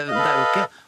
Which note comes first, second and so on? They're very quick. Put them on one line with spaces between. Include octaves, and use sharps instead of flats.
D#5 F5 B4 A4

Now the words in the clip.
Det er jo ikke